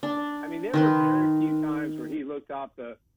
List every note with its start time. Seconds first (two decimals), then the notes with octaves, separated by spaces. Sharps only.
0.03 D4
0.74 D#3 B4 C6